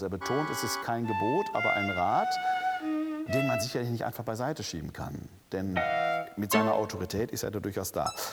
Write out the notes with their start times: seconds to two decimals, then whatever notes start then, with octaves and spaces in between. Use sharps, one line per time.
0.21 C#4 G4 B5 C#6 F#6
1.06 A5
1.55 F5
2.08 F#5
2.83 D#4
3.29 E5
5.77 E3 D#5 F5 F#5
6.51 A3 A4 C#5 C6
8.06 E6